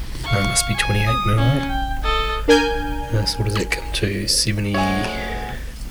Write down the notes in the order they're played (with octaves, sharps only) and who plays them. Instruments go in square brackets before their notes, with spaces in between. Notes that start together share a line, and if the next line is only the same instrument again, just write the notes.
[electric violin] F5 C#6
G#5
D#6
C#4
G5
A4 D#5
[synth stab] D4 A#4 G#5 G6
[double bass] F3 A3 [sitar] F#3 G#3 [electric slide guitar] C#5 [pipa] E5 G#5